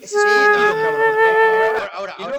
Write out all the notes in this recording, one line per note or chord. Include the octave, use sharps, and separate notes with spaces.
G#4
A4